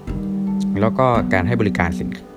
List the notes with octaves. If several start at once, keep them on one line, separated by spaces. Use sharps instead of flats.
D#3 G3
F#3 B3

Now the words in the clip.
แล้วก็การให้บริการสิน